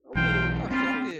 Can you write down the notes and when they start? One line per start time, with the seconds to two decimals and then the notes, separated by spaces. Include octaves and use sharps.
0.15 B1 E3 C5 F5 G5
0.71 G3 C4 C#4 F4